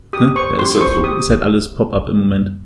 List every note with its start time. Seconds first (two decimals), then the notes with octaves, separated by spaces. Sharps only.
0.13 G4 D#6
0.36 C5 C#6
0.58 G4 C6
0.81 C5 C#6
1.03 G4 D#6